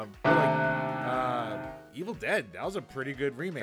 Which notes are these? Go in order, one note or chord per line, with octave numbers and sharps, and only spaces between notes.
D#2 C3 A3 D4 D6 F#6